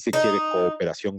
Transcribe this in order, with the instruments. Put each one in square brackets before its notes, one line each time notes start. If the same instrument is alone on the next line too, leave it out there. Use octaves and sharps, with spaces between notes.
[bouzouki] D#4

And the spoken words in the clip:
se quiere cooperación